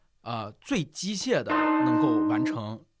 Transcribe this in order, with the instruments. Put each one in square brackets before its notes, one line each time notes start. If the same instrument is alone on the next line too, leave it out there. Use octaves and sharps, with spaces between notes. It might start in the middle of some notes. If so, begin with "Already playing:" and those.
[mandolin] D4 C5 E6 [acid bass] D#4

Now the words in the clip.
呃，最机械的能够完成